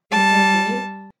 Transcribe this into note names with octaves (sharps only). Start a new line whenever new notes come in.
G3 A5